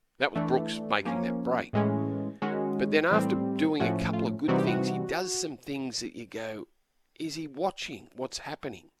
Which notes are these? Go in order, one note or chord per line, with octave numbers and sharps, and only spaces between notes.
E3 A3 D4
F3 A#3 C#4
A2 E3 G#3 C#4
D#3 G#3 C#4 F#4
A2 E3 G3 C4
A2 F3 A3 C#4 F#4
F4
C3 E3 G3 C4 D#4 F#4
G4
F#4